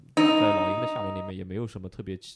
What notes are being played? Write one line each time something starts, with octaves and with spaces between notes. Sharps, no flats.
D#4